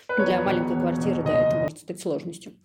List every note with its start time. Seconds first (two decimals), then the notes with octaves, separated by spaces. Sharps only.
0.09 B4
0.19 E1 C#5
0.46 E2 B2
0.72 E1
0.98 E2
1.03 B2
1.25 F#1 D#5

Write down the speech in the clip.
Для маленькой квартиры, да, это может стать сложностью.